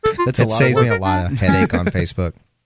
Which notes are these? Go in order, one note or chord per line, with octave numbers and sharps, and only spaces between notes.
A4
F4
A#4
A4
A#4
D4
C#4